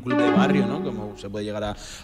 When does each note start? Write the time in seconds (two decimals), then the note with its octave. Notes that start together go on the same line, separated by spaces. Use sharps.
0.10 D4
0.19 F#4
0.27 G#4
0.36 G3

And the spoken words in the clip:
club de barrio no como se puede llegar a,